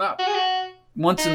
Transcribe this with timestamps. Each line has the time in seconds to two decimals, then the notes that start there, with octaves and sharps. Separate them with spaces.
0.19 F#4
0.27 G#4
0.35 F#4
1.18 D#4